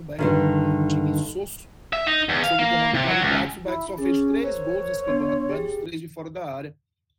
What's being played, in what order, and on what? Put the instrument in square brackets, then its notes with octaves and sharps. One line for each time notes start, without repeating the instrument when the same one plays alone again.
[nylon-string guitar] G2 D3 D#3
[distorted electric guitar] E5
D#4
E2
F5
A#3
C3
F#3
C#2
[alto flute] E4
[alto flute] C#4 [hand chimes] G#4
[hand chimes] A#4 C5 [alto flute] C#5
[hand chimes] B3 D4 C6
G4 G#4